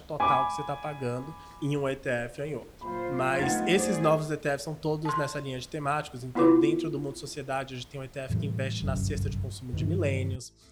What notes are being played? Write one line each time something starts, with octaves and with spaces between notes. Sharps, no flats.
G#5 B5 D6
A#2 F#3 F4 C5 B5
D3 F3 A3 B3 D#4 F#5 G#6 A6
A3 G#4 C5 D5
A5 C6
B3 E4 F4 B4 D6
A2 E3 F3 G3
G1 C2 F#2
G2 D#3 E3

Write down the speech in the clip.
total que você está pagando em um ETF ou em outro. Mas esses novos ETFs são todos nessa linha de temáticos. Então, dentro do mundo sociedade, a gente tem um ETF que investe na cesta de consumo de milênios.